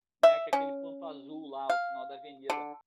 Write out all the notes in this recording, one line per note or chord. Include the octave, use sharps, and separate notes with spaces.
E5
C#4
F5
D3